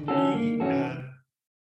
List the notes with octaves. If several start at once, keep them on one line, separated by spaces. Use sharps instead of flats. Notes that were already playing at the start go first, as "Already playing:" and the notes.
Already playing: D3 D#3
C#4 F#4 A4
D#3 A#3
E3 C#4 F#4 A4